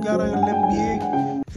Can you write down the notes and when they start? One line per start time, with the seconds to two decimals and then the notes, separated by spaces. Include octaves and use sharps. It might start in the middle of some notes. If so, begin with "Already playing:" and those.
Already playing: F#2 C#3 A3 G#5
0.12 F#3 C5
0.32 G2 F#5
0.43 G#5
0.52 G#3 G5
0.63 G#5
0.72 E3
0.93 G#3
1.02 F#5
1.13 C#3 G5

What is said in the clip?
ganan en la NBA es